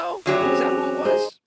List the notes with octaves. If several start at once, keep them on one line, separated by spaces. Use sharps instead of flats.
E2 F#3 G4
C4 C#4 G#4
D#4 G#4 C5